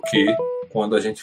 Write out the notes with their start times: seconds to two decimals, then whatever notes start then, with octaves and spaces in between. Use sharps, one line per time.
0.03 E5
0.15 A4
0.27 E5
0.39 B4